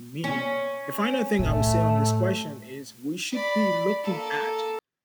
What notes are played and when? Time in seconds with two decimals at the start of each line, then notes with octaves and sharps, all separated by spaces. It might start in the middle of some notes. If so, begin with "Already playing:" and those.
0.24 C#4
1.39 A2 A3
3.32 D5 B5
4.03 A#3 A4